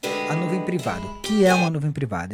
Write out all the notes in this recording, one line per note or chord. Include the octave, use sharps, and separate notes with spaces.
D2 D3 G#3 G4 B4 D#5
G#3 E4
G4
A2 D3 C5 E5 G5 G#5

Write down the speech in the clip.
A nuvem privada. O que é uma nuvem privada?